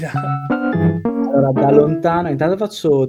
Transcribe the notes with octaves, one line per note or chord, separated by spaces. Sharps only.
C#3 F#5 E6
B3 D4 C5 F#5 F6
G2 E3 F3 E4 G#4 A6
A#3 C#4
A3 D#4 G4 A4 E5
E4